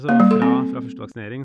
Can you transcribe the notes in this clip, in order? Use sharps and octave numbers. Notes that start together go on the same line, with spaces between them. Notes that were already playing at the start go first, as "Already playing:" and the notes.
A#3
G3
A4
C4